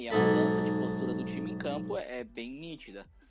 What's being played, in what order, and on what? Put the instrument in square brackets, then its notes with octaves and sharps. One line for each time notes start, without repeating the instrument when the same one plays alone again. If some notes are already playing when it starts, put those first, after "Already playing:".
[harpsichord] B1 G#2 G#4 A4 B5